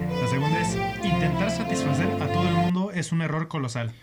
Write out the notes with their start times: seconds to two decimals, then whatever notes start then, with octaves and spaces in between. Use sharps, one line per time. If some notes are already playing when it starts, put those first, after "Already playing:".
Already playing: F2 D3 F3
0.10 B4
0.42 B1 A2 F3 A4
0.73 G4
1.03 D2 C3 F3 F4
1.34 E4
1.65 G2 D3 A3 C4 F4
2.27 G1 G2 D3 F4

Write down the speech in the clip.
La segunda es, intentar satisfacer a todo el mundo es un error colosal.